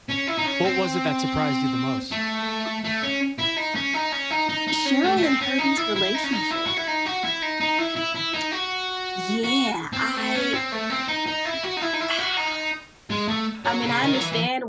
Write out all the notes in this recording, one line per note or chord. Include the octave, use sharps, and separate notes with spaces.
C#4
E4
D#4
C#4
C4
A3
A3
C#4
E4
D#4
C#4
D#4
C#4
D#4
D#4
D#4
C#4
A3
A3
C4
C#4
D#4
E4
E4
D#4
C#4
D#4
E4
F#4
E4
D#4
F#4
E4
D#4
D#4
E4
E4
E4
D#4
F#4
F#4
C4
A3
C#4
C4
A3
C4
D#4
D#4
E4
F#4
D#4
E4
D#4
E4
F#4
D#4
G#3
A3
F#3
C#3
D#3
F#3
E3
E3